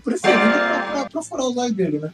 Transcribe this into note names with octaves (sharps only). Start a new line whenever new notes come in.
G3 A#3 C4 F4 D5